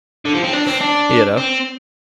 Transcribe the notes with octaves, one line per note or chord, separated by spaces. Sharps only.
D3
F3
C4
D4
C4
D4
C4